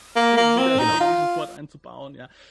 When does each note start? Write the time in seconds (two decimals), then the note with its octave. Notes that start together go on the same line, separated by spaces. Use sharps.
0.16 A#3
0.37 A#3
0.58 C4
0.79 D#4
1.01 F4